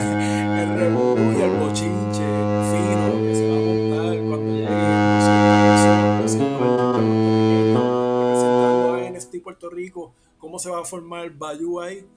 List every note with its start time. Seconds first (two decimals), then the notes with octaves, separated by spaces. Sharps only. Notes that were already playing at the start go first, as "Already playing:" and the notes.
Already playing: G#2
0.76 A2
0.95 B2
1.15 A2
1.34 F#2
1.54 G#2
3.09 A2
4.65 G#2
6.20 A2
6.39 C#3
6.59 B2
6.78 B2
6.93 B2
6.97 A2
7.75 B2